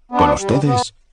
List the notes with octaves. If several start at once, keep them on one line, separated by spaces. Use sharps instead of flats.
B3 D4
G3
B3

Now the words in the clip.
Con ustedes,